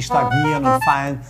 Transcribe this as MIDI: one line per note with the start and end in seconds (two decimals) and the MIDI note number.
0.10 0.28 59
0.31 0.43 78
0.44 0.57 70
0.65 0.76 60
0.81 0.93 81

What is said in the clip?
stagnieren und fallen